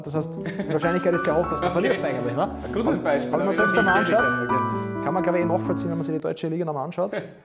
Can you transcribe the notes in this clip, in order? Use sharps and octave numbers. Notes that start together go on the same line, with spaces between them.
E3
G3
D4
C#4 E6 G6
F#3
D6 F#6
D2
C#6 E6
D3
F#3
D3
C#4
D2
B2
B2
B3
G3
G3 D6 F#6
B2 F#6
E6 G6
B2
D6 F#6
B2
A2 B5 D6
G3
E4
E4
A2
C#4
C#4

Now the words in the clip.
Das heißt, die Wahrscheinlichkeit ist sehr hoch, dass du okay. verlierst eigentlich. Ne? Ein gutes Beispiel. Wenn man selbst einmal anschaut, kann man glaube ich eh nachvollziehen, wenn man sich die deutsche Liga nochmal anschaut.